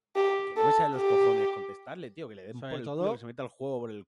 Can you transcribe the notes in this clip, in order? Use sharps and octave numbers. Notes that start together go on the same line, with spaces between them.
G4
A4
G4